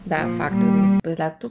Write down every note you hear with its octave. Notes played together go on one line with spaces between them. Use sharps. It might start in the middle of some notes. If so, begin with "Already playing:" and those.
A#2 F3
A#2 G3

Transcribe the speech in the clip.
Да, факт, разбира се, през лято.